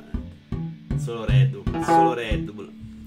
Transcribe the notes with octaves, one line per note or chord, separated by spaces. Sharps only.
F2
E3
D3
C3
F3
E3
D3
E3
E3